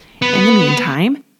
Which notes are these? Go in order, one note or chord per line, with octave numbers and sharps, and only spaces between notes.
B3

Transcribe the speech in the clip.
in the meantime,